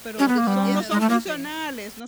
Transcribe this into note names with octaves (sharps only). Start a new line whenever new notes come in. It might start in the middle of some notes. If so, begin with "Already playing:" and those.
C#4
B3
A#3
G3
G#3
A3
A#3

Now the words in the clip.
pero no, son, no son funcionales, no